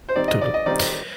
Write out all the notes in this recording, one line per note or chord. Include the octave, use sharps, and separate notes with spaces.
C5
D#3 G3 C4 D#4 D5
D#5
D5
D#5
D#3 G3 C4 D#4 D5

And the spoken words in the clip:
tuurlijk.